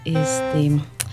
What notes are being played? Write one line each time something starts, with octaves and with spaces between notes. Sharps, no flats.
C4